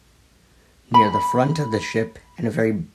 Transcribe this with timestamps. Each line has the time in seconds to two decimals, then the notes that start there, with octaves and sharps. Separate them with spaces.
0.94 B5